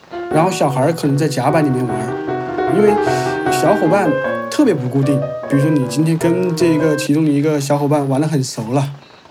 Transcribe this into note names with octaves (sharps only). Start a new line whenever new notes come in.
F4
A#2 F#4
B2
B2
C3 F#4
D#3
C3 F#4
D#3 G4
C3 F#4
D#3 F4
F#4
C3 F4
A4
D#3 G#4
G4
C3 F#4
D#3 G4
C3 F#4
D#3 G4
A#2 G#4
C5
A#2 C#5
B2
B2 D5
D#5
A#2 C#5
C5
B4
A#2
C3 A#4
D#3
C3 B4
D#3 C5